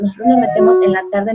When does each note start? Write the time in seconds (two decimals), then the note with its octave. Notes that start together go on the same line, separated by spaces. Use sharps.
0.23 F5
0.35 F#5
0.46 D#5
0.58 F#4